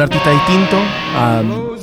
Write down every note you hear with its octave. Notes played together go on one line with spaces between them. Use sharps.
D#4 C#5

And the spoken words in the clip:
artista distinto, a,